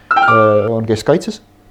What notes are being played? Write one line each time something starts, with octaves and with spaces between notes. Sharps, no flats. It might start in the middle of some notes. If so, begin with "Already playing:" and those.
E6
G5
F6
D6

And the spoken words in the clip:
Äh, on keskkaitses,